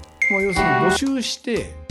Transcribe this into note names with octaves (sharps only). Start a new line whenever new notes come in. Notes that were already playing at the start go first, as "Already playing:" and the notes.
C7
G3 A3 F#4 G4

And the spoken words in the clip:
もう要するに募集して、